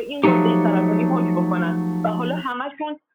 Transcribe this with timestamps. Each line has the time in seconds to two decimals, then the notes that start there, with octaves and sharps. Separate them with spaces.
0.23 F3 F#3 A3 D#4 G4